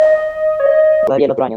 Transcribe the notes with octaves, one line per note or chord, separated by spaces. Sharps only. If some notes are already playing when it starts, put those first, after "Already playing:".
Already playing: D#5
C#5
D#5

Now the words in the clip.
todavía el otro año.